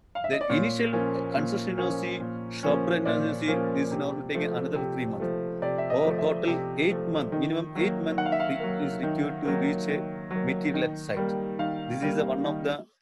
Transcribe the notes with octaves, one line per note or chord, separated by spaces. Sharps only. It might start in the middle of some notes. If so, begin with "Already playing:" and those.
F5
E5
D#5
D5
A#2 C#5
F3 A#3 C#4
A#2
F3 A#3 C#4
A#2
F3 A#3 C#4
A#2 D5
F3 A#3 C#4
C3
F3 A3
C3
F3 A3
C3 D5
E5
D#5
F3 A3
E5
C3
F3 A3
D#3
F#3 A#3
D#3 F#5
F5
E5
F5
F#3 A#3
D#3
F#3 A#3
D#3
F#3 A#3
D#3
G3 A#3
D#3 F5
G3 A#3
D#3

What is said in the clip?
Then initial construction NOC, shop drawing NOC, this is normally taking another three months. Or total eight month, minimum eight month is required to reach a material at site. This is a, one of the